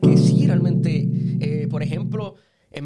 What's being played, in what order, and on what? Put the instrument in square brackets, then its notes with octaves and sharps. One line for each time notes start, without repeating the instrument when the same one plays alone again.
[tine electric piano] B2 D3 F3 F#3 A3